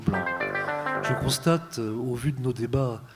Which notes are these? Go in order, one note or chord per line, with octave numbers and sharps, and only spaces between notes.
F2 G4
C5
G1 D5
G4
D3 D4
C4
G1
A3